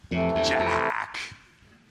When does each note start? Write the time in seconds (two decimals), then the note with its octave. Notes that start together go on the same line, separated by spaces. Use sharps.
0.11 F2 A2 C3 E3 A3
0.35 E2 G2
0.59 F2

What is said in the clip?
Jack.